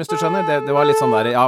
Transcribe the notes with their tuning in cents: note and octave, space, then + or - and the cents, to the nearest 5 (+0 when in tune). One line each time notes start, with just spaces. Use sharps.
A4 -25
A4 +0